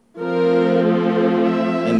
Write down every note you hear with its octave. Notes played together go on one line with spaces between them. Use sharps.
F3 A3 C4 A#4
A4
E5